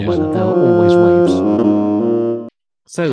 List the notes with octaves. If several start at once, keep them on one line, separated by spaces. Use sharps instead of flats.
F3
D#3
F#3
F3
F#2
G#2
A#2
G#2
A#2